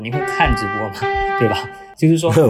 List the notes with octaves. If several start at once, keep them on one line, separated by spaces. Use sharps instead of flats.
F#4
G4
G4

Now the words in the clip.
您会看直播吗？对吧？就是说，